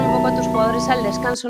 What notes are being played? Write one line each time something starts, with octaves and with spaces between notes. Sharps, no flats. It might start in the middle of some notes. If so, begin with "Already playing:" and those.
Already playing: C#2 C3 D#3 F#3 B3 E5 A5
A#5
C#6